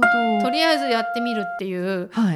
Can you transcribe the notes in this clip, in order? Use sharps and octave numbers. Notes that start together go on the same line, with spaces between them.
F5